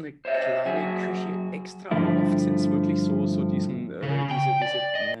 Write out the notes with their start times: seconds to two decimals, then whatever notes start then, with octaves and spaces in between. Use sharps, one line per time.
0.25 C5 C#5 E5
0.65 F#2 F#4 G#4
1.91 G2 D3 F3 A3 E4
4.03 C#3
4.31 G5
4.62 D5
4.95 D#5